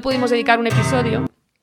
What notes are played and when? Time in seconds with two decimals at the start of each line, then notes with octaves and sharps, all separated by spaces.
0.11 C#4
0.70 F#2 C3 D#3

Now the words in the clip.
pudimos dedicar un episodio.